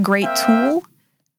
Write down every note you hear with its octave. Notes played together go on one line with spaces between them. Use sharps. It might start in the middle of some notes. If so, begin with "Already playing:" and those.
A#3 C4 E5 F5 G5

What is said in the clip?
great tool